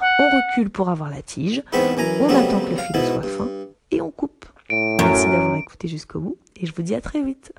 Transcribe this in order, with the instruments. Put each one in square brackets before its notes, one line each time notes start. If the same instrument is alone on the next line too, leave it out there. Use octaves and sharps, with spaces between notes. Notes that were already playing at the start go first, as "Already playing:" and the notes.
[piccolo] F#5
[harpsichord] E2 G#2 B3 C4 B5 C#6
F#2 E3 G#5 A#5
C#3 F#3 G3 A3 B3 C4
F5
G#2 B2 B3 E4
G2
[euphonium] A2 [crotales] D7
[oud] F#2 [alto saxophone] C#4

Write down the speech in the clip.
on recule pour avoir la tige, on attend que le filet soit fin et on coupe. Merci d'avoir écouté jusqu'au bout et je vous dis à très vite.